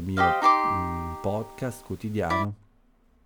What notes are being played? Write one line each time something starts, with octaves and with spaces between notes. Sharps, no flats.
G4 C5 D#5 F5
D#4 G4 C6 D6
E4 D5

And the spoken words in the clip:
mio mh, mm, podcast quotidiano,